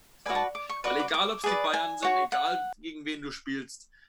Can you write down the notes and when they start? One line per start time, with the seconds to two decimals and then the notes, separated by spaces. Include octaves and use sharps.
0.26 F#4 B4 D5 G#5
0.35 A5
0.55 D6
0.69 C#6
0.84 F#4 B4 D5 C#6
0.99 D6
1.14 D6
1.44 G#4 B4 D5
1.73 G#5
2.03 F#4 C#5
2.32 F#5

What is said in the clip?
sein. Weil egal, ob es die Bayern sind, egal gegen wen du spielst,